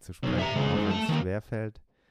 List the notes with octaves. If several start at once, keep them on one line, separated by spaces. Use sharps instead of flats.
B1
E5 A#5
C#3 G#3
G#2
A3 A5
D#3 A#3